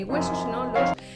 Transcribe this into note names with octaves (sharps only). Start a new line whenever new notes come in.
F#2 F3 C4 D#4
F3 C4 D#4 C#5 F5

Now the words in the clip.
y hueso, sino los,